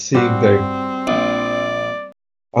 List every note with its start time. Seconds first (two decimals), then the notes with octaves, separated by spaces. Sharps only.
0.15 G3 C4 F#4
1.07 A#1 D5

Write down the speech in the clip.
see him do? I'd